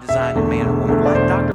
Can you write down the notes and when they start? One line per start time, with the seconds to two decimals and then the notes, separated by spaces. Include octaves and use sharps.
0.09 E1 E5
0.35 E2 D3 A3
0.61 E1
0.88 E2 D3 A3
1.06 D5
1.14 E1 C5